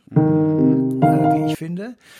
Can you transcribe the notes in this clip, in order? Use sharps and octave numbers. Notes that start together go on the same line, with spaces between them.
D#3
C3
D#3 F5
F5